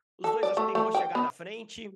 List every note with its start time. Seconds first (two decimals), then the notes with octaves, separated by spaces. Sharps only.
0.24 A4
0.43 D5
0.57 A3
0.75 A3
0.95 G5
1.15 B3